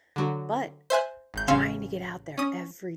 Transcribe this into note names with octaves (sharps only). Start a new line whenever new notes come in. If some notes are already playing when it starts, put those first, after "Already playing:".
D3 F#3
C5 E5 G#5 F#6
G#1 G6
A1 C#3 C#4 F5 C6 E6
C#4 D#6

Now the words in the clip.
But trying to get out there every